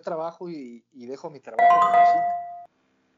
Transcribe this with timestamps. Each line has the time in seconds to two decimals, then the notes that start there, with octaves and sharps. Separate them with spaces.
1.59 F5
1.70 C6
1.82 D#6
1.94 F5